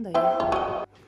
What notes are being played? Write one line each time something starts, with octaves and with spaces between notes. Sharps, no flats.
E4 C5 G5
F4
F#3 D#5